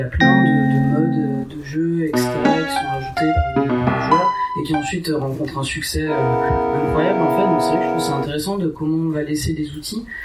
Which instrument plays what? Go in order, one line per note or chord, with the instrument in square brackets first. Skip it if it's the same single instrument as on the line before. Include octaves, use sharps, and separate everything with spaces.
[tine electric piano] C#3 A3 C4 G5 A#6
[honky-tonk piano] B2
C#4
G5
F5
C#3
B2
C2
B5
G5
[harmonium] C#3 B3 E4 A#4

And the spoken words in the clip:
a plein de, de modes euh, de jeu, etc., qui sont ajoutés par les, par les joueurs et qui ensuite euh, rencontrent un succès incroyable, en fait. Donc c'est vrai que je trouve ça intéressant de comment on va laisser les outils.